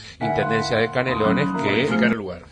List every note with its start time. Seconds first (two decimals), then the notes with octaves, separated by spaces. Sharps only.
0.21 D3 A#3 E4 E5 F#5 G#5 B6
0.40 F5 C6 F#6
1.07 D#2 B5 C6 D#6
1.24 F#3 C#4 F#6
1.54 A#3 F4 E5 A#5
1.88 F3 A3 G#4 C5 F6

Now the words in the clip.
Intendencia de Canelones que Modificar el lugar.